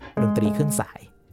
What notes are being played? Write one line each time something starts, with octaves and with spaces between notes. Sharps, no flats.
G#3
G#3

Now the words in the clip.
ดนตรีเครื่องสาย